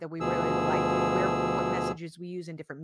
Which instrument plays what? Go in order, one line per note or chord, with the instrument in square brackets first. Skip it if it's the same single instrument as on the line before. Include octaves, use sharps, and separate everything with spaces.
[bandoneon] D2 B2 F3 G#4 E6